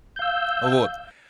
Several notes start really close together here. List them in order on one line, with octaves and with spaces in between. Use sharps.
G6 F5 E6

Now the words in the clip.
Вот.